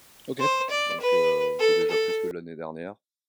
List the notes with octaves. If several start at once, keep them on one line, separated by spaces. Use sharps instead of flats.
C5
D5
B4
A4
A4